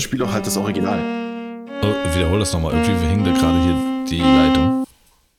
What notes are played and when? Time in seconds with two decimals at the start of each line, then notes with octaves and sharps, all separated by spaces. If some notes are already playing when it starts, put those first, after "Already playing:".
0.21 G3
0.71 A#3
1.70 C#4
2.71 A#3
3.20 C4
4.20 C4